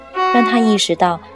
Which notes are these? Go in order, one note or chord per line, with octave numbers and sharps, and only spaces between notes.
F#4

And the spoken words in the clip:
让他意识到